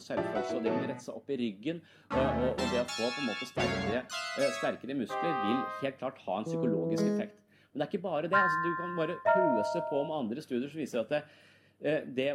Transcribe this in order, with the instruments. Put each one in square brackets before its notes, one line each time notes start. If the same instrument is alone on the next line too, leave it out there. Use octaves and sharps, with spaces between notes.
[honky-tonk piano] F3 G#3 E4 G4 D5 E5
F#4 B4 E5 F#5
A#3 E4
B2 E3 F#3 A3 A4
B2
[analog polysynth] D#2 B2 A3 C#4
E2 G3 E5 A5 C6 A#6
G#5 C#6 E6 F6 A6
C2 F#2 C3 A3 C#5 F5
E5 F5 C6 D#6 F#6
C#5 E5 C#6 D#6 E6 C#7
[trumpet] G4 [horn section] C5 D#5
[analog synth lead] E3
[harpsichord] G#3
[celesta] C6 F6 G6 A6 A#6
D#5 E5 A#5 F6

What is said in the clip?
selvfølelse. og Det kunne rette seg opp i ryggen, og, og, og, det å få på en måte sterkere, uh, sterkere muskler vil helt klart ha en psykologisk effekt. Men det er ikke bare det. altså Du kan bare pøse på med andre studier som viser at det, Eh, det,